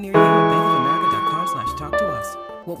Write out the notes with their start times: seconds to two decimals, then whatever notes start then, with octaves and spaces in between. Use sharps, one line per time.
0.14 E3 G#3 C#6
1.93 D5